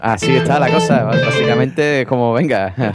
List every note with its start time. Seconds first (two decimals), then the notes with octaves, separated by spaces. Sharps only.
0.22 E3 A4
0.45 F2
0.67 F2 A4
0.91 C3
1.12 D3 C5
1.23 D5
1.33 A3 C5
1.44 D5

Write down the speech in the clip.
Así está la cosa. Básicamente, es como, venga,